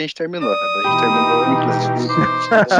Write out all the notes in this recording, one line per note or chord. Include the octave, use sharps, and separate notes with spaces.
D5 D#6
B2 E3 D#4 G4 B5
C5 D6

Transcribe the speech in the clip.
a gente terminou. A gente terminou, inclusive, no